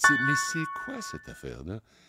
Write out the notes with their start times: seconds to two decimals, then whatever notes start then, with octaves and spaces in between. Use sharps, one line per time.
0.04 C#6 F#6 A6